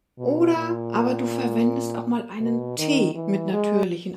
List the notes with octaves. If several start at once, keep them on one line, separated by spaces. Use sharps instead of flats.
B2
A#2
B2
D#3
E3
G#3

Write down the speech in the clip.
Oder aber du verwendest auch mal einen Tee mit natürlichen